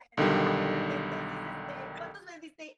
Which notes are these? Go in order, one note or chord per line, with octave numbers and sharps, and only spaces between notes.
B1 D3 D#3 G3